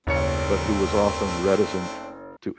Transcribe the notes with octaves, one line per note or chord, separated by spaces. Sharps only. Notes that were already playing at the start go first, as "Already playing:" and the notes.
F#1 D#2 A3 C4 D4 C#5 C#7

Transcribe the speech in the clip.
but who was often reticent to